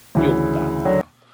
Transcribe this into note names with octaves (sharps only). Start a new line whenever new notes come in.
D2 C#3 E3
D3 F#3